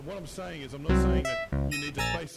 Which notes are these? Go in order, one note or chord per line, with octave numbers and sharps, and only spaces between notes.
C2 F#3 C4
E5
C#2
E6 A#6 D#7
A#1 G#5 A#5 E6 A6